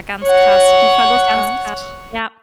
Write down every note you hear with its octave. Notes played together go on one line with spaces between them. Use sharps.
C#5 F#5